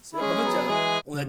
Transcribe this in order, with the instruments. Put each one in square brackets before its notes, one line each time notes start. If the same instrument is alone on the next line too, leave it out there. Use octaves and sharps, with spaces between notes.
[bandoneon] E4
[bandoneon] G#3 C#4 [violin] G#4
[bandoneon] F#3 B3
[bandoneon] E3 G#3 [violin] G#4